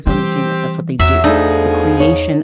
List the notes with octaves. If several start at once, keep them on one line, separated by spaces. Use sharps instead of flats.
E3 G3 C4 G4
E2 F#3 E5
B2 F3 A3 D4 D#4 G#4
C#5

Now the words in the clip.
zone of genius. That's what they do. The creation